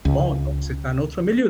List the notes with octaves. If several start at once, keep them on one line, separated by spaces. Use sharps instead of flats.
C#2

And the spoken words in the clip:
bon, donc c'est un autre milieu.